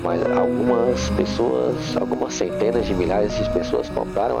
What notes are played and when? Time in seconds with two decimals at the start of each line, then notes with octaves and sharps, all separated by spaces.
0.06 B2 C#5
0.26 B3 B4
0.47 B2
0.67 G3 B4
0.87 C3 C5
1.07 G#3
1.28 C4
1.48 F3
1.68 D#3
1.89 B3
2.09 D#4
2.29 F#3
2.49 F#3 D5
2.69 C#4
2.90 F#3
3.10 A#3
3.30 A#2 D#5
3.50 B3
3.71 D4
3.90 F#3